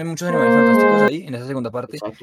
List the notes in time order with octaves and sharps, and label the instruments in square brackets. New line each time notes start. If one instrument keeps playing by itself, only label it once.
[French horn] A#3 [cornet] C5
[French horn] G#3